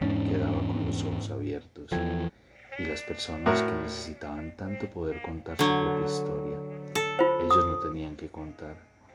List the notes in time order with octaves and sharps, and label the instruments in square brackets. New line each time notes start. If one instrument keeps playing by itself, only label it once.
[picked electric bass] E2 C#4 D4 [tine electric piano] G#2
[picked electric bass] E2 E3 F3 [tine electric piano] A4 G5 G#6
[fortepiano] A2 F#4 A#4
[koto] D3 F#3
A4
[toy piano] F4 C5
D#6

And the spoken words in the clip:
quedaba con los ojos abiertos y las personas que necesitaban tanto poder contar su propia historia, ellos no tenían que contar.